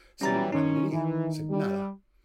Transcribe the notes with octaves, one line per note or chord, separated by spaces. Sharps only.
E3 F#3 G3 C#4 A#5 A6
D#3 C#4 D#4
E3
G3